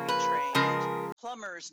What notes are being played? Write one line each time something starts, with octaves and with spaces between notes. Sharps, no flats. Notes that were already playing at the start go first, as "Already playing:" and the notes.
Already playing: C#3 F3 A#3
B4
C#3 F3 G#3 A#4